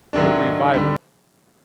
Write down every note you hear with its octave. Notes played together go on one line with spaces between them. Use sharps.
G#2 D#3 F#3 A3 D4
D3 G3